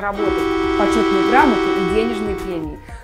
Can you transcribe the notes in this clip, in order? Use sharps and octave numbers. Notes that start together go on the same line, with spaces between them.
E4 F#4 G4